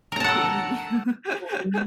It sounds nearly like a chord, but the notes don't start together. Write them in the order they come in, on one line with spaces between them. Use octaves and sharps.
A#4 A#5 A5 F#5 A4